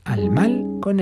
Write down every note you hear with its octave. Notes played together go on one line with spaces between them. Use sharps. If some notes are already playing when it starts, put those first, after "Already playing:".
G3
G#4
D#4
C#4